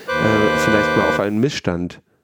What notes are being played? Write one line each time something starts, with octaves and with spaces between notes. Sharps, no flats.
D#2 B4 C5 D6 F#6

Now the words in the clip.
äh, vielleicht mal auf einen Missstand